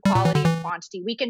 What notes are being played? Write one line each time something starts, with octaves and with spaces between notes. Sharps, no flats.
G3
A#2
E3
D3
E3